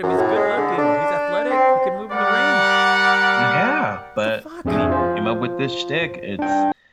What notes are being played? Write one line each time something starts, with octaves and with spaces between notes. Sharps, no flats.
F#2
A2
G#3
D3
D4
C4
G3 A#4 D5 F#5
F2 C4 D4 G#4 E5 G#5
F4 C5
D4 G5